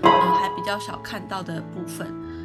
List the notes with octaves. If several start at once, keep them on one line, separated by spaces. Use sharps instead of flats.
G#4 B5